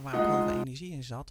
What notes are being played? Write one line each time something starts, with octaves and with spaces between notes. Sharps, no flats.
F3 G#3 D#4 D#5 F#5